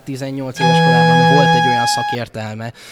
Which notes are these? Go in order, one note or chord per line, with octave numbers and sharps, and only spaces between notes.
E3 G#5